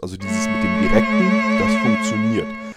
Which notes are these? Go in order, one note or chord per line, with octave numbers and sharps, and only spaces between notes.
A3 C#5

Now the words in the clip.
Also dieses mit dem direkten, das funktioniert,